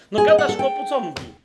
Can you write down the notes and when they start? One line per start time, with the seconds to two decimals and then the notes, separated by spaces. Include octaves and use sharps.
0.18 G#4
0.28 D#5
0.38 F#5
0.49 A4
0.59 G5